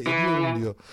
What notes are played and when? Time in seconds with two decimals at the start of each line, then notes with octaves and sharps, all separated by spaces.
0.07 E3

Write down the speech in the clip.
ediyorum diyor.